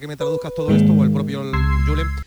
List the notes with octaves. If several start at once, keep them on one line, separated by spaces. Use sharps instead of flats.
B4
G#2 D#3 G#3 A#3
C#2 C6 E6 G#6 C7